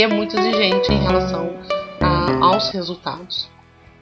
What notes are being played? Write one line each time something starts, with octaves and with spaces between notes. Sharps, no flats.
E4
F#4
D5
B4
C#2
F#3
D5
D2
C3
E5